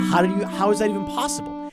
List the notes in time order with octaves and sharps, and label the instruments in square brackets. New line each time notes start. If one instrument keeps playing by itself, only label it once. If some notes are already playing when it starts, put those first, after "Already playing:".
Already playing: [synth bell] F#3 B3 D#4
[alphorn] E4
D4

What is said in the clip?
How did you how is that even possible?